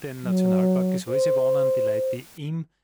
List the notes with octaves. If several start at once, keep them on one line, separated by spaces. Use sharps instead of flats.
F#3
C5